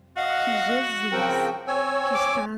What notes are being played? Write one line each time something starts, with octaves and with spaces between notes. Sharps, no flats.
F#4 D#5 F5 F#5
C#3 F3 C4 A#4 G5
C4 C#5 G#5 E6
D6